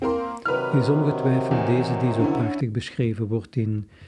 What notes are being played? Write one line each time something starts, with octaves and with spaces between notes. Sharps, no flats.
A#3 C4 A#4 C6
C3 D#3 F#3 B4 F6
E2
D3 C#4 E4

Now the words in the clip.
is ongetwijfeld deze die zo prachtig beschreven wordt in